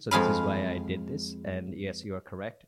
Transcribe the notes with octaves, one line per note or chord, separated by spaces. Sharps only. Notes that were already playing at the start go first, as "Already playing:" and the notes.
F2 G#3 F5 B5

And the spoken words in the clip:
So this is why i did this. And yes you are correct.